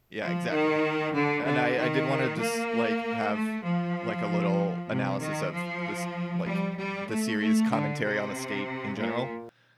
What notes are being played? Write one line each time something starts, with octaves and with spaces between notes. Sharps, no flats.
F3
D#3
D3
D3
D#3
A#3
A3
F3
C3
D#3
F3
G3
G3
A3
A3
D3
C3
A#2